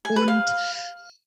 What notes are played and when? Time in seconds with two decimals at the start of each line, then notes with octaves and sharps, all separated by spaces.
0.05 G#5
0.16 B4
0.28 F5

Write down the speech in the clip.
Und